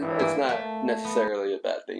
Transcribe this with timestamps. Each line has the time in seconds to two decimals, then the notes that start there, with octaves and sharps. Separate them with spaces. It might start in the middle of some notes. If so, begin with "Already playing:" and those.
Already playing: G#1 G2 E3
0.19 A#3
0.49 A3
1.05 B3